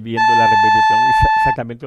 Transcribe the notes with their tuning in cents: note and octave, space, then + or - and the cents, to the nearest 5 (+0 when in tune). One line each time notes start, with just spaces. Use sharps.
A5 -10